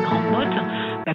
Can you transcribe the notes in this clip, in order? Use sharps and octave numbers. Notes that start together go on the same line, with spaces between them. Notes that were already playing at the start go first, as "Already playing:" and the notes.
Already playing: A#2 F#3 A4
A2
A2
F#3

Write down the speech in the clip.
Grande Motte, bah,